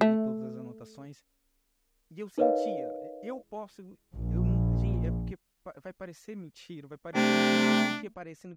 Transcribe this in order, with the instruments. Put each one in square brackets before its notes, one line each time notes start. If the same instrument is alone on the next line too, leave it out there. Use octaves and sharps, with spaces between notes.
[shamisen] A3
[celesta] D#4 A#4 B4 C#5 D#5 F5
[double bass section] A#1
[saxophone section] C3 [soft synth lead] A3 [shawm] D4